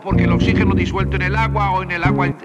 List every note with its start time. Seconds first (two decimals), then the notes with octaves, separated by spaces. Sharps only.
0.11 A#1 F2 A#2
0.40 C2 F#2 A#2
1.00 C#2
2.05 C#3 G#3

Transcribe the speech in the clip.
porque el oxígeno disuelto en el agua o en el agua